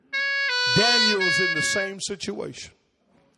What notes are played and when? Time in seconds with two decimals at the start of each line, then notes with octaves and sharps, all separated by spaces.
0.14 C#5
0.49 B4
1.20 C#5
1.55 C#5